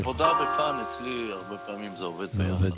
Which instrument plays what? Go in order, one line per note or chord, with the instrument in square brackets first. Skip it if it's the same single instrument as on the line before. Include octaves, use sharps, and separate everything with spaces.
[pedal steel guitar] F4 G4 C#5 A#5 D6